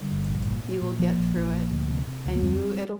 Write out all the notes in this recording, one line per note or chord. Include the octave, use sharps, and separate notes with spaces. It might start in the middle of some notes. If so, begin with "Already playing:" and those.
Already playing: D3 G3
G1
A#1
A#2
A#2
A#2
A#1 F3 A#3
A#1
A#1
A#2
D2
C3
C3
D2
A#3
F2 G3 C4